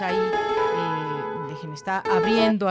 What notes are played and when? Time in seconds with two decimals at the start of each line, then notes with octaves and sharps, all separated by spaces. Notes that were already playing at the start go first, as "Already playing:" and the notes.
Already playing: G#4
0.09 A4
0.33 G#4
0.49 A4
0.57 B4
2.05 A4
2.23 G#4
2.37 E4